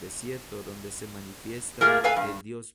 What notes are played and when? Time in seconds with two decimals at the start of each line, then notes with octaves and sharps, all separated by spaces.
1.81 A3 A#3 F4 G#4 A#4
2.04 A4 B4 F5 G#5
2.16 G2